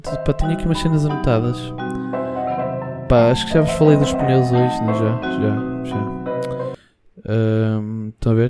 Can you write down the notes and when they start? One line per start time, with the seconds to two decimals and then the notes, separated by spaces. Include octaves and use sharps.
0.06 D#3 C5 E5
0.41 G3 D#4 F#4
0.75 G2
1.09 F#3 B3 D#4 G4
1.44 B2
1.79 G3 C4 F#4
2.13 E2 C5 E5
2.35 D#5 F#5
2.47 C3 D#3 F#3 B3
2.58 C5 E5
2.82 F#2
3.16 F#3 A3
3.50 E3 B4 D#5
3.68 C5 E5
3.85 G3 C4 B4 D#5
4.02 C5 E5
4.14 E5
4.19 F#2 D#5 F#5
4.53 D#3 A3 D#4 D#5 F#5
4.88 A2 C5 E5
5.22 F#3 C4 D#4 F#4
5.57 B2
5.91 F#3 B3 F#4
6.26 C3 B4 D#5
6.59 C5